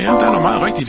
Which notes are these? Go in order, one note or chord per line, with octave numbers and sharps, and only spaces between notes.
B3 D4 F4 C6
B5